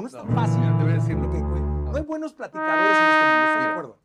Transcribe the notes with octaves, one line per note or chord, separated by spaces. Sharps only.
A#2 D3 E3
D2
D#4